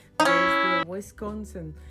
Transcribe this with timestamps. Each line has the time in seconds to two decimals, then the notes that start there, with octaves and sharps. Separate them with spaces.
0.20 D#4
0.25 C#4 E4